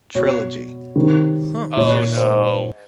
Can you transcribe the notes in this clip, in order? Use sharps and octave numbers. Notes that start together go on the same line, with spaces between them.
B2 C#5
C3 D#3
A#2 C#5
C5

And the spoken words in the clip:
Trilogy, Oh is- no.